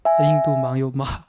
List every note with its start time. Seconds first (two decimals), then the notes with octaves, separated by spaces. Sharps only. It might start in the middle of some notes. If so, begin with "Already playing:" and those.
0.05 E5 G#5